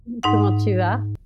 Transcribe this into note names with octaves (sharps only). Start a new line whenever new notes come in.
G#2 D#4 F#5